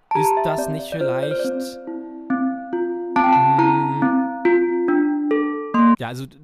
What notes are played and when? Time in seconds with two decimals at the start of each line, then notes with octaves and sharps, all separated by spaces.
0.11 A5
0.15 G4 A#5
0.37 E5
0.58 C4 D5
0.79 D5
0.92 D5
1.01 F4 C5
1.23 D5
1.31 C5
1.40 C4 D5
1.87 E4
2.30 C4
2.73 F4
3.16 C4 A5
3.24 G5
3.33 A5
3.58 E4 A#5
4.02 C4
4.45 F4
4.88 D4
5.31 A4
5.74 A#3 C6